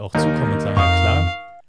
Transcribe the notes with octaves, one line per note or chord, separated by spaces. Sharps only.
D#2 D#4 A#4
F2 F5 C#6 D#6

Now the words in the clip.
auch zukommen und sagen, ja klar,